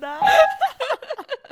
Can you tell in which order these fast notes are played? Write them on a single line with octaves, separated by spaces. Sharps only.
G#5 G5 G#6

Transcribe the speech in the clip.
that.